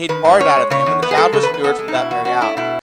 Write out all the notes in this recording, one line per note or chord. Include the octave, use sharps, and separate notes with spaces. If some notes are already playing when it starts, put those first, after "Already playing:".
D#3 B4
G#2
C#4 C#5
G#3
C#3 C#5
E2
B3 B4
G#4
G#3 A4
C#3 A4
B4
E2
B4
B3 A4
G#3
D#4
B2 E4
E2 F#4
C#4 F#4
A3 E4
B2 E4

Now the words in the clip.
he departed out of him, and the child was cured from that very hour.